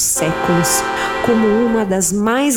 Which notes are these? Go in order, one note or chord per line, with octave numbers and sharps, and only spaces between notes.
A2 C3 F#3 C4 G4